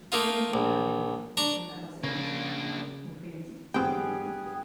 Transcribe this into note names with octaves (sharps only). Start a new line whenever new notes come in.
A3 A#3 D#4 F4
A#1
D4 A#5 C#6
C#3 A#3 D4
G2 B3 C4 G4 G#4 G5